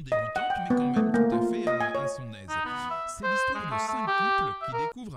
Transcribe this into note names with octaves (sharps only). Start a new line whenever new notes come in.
D#5
F#5
G5
B3
A3
A#3
F4
D#5
G#5
C#5
D#4
B3
E5
C5
G#3
A3
A3
G4
E5
A#4